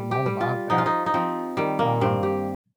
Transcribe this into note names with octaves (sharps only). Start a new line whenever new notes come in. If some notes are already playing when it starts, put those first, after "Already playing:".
Already playing: G3
G4
G3
F4
F3 D#4
F4
D#4
D#4
F3 C4
D#3 G3
A#3
G2 C4
G4